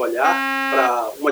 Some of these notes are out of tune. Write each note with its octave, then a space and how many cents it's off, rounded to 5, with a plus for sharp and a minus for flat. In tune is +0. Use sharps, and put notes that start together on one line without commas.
C#4 -45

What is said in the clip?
olhar para uma